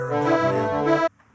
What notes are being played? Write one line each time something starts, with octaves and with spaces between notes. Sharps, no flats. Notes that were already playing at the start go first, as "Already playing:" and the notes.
Already playing: B4
D3
E4
G2
A3
D3
E4